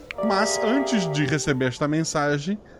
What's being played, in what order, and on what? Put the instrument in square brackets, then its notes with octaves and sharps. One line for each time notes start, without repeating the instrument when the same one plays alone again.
[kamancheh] A#3 G#4 [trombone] G4 [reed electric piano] D5 [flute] E5